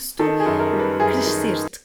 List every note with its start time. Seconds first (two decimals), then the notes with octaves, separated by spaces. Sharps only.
0.19 D#3 A4
0.40 G#4
0.46 F#2
0.59 A#4
0.73 G3
0.80 B4
1.00 F#2 G#4
1.27 D#3